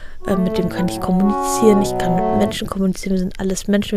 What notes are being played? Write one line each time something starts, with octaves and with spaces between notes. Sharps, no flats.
F#4
A3 G4
A4
A2
B4
F#3
C#4 F#4
B2
F#3
A3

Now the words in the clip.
äh, mit dem kann ich kommunizieren, ich kann mit Menschen kommunizieren, wir sind alles Menschen,